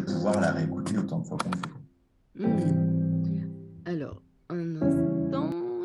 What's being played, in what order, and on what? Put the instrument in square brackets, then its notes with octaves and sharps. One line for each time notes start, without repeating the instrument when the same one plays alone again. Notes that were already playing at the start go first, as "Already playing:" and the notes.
[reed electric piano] G2 G3 C4 F4
G#2 E3 G3 C4 G4
E2 C#3 G3 C#4 E4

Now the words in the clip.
pouvoir la réécouter autant de fois qu'on veut. Hmm. Alors, un instant,